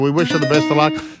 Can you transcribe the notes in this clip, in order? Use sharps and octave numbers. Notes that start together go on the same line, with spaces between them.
B3
D4
D#5
D#4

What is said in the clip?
We wish her the best of luck.